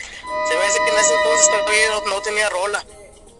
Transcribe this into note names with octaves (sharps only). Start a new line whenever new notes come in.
D#5 B5